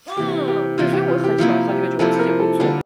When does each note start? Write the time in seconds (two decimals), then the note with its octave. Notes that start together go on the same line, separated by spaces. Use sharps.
0.17 C3 E3 A#3 G4
0.48 G4
0.78 C3 E3 A#3 F4
0.93 G4
1.08 F4
1.24 G4
1.38 C3 F3 A#3 E4 F4
1.69 G4
1.99 C3 F3 A#3 E4 A4
2.19 A#4
2.40 A4
2.60 D3 G3 A#3 F4 A4